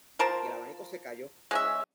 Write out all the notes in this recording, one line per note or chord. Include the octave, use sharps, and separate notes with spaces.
F3 A#4 C5 A5
G#3 C#4 E5